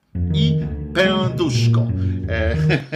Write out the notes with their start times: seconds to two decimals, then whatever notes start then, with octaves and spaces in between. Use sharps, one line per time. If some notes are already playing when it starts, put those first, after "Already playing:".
0.15 F2
0.30 D#3
0.61 D2
1.05 G#3
1.23 B2
1.55 A#2
1.89 F#2
2.23 D#2
2.54 D#3